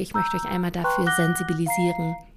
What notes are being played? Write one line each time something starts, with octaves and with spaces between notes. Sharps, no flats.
A#5 E6 G6
B4 G5 A#5 C6 C#6 F#6
F#5 D6 F#6 A#6 G7
F5 A#5 C7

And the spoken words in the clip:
Ich möchte euch einmal dafür sensibilisieren,